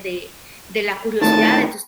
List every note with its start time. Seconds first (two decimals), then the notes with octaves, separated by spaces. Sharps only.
1.22 D2 A2 D#3 A5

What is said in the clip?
de, la curiosidad. Entonces,